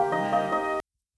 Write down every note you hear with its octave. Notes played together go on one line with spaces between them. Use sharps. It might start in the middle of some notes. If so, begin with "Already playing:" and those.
Already playing: A#3 G4 C5
D#4 D#5
A#3 D#5
D#4 D#5